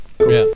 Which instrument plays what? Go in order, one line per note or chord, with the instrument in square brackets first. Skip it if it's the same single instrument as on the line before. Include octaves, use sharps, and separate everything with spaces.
[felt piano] A4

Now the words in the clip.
Cool. Yeah.